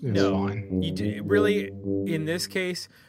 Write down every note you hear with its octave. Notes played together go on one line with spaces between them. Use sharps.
G2
F#2
G#2
G2
G2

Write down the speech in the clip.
It was No. fine. You do, really, in this case,